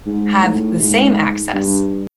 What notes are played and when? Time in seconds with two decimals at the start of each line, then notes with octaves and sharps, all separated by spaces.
0.06 G#2
0.43 A2
0.80 G#2
1.53 G2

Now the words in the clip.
have the same access